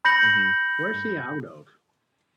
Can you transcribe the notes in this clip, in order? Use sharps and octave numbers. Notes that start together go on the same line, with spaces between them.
B5 G6 A#6 C#7 F#7